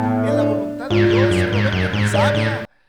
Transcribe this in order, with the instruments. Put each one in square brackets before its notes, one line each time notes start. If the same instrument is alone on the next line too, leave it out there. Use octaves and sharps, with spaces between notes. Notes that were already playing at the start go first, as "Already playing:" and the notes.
Already playing: [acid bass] A2 [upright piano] B3
[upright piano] D4
[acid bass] G#2 [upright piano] F4
[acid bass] G#2
F#2
G#2
F#2
G#2
[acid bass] G#2 [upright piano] D5
[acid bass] A2